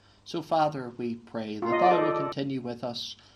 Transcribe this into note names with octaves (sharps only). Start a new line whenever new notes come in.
F4
D#5
D5
A4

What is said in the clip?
So, Father, we pray that thou will continue with us